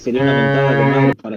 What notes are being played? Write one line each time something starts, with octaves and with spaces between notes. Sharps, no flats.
C#3